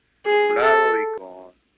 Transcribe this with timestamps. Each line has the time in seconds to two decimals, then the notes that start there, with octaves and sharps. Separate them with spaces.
0.25 G#4
0.61 A4